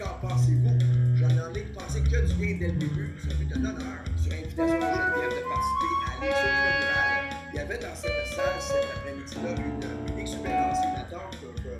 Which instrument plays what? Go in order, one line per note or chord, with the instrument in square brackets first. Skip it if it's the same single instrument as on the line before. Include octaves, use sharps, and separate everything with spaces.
[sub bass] B2
[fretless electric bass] C#2
F2
F2
D3
D2
C4
E2
[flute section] E4
F#5
F#4
B4
C6
C#6
[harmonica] C#4 C#5 G#5
[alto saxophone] D5
C#5
C#5
[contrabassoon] D2 [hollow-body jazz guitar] A#2 [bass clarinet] A3
[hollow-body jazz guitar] C#4 F#4 [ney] F#5